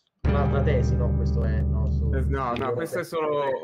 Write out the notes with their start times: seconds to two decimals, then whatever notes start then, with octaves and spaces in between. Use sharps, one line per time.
0.25 D2 A#2 C#3 G3